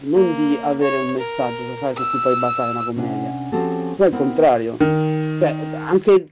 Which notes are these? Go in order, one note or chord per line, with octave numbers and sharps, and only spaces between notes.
A#3
C#5
A#4
E6
C3 C#4 D4 C5 F#5
F3 C4 C#4 F#4 G4 A4
B3 C4 D#4 E4 A#4 C5
D#3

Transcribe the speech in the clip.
non di avere un messaggio sociale su cui poi basare una commedia. Tu è il contrario. Cioè, anche